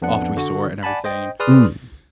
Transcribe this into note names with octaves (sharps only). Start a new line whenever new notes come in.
F2 B3 D4 F#5
D3 F#4
D5 F#5 G#5 A5 B5
C5 D#5 G5
G#4 B4 D5 C6 D#6 F6